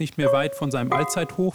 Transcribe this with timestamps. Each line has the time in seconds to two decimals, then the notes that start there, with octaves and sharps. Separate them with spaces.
0.22 C#5 C#6
0.91 F#4 G#4 F5 F#5 D#6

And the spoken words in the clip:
nicht mehr weit von seinem Allzeithoch